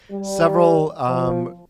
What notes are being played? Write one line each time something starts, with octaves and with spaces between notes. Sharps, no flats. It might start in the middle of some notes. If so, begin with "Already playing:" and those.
G3
F3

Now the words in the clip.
several um,